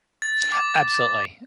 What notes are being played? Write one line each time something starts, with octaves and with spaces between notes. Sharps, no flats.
A6
D6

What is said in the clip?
Absolutely.